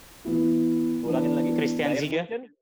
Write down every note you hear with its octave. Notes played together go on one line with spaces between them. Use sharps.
E3 B3 E4
E3 B3 D4